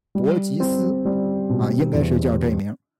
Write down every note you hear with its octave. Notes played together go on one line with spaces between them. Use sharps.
G3
C4
G3
B2
E2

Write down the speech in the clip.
伯吉斯，啊，应该是叫这名，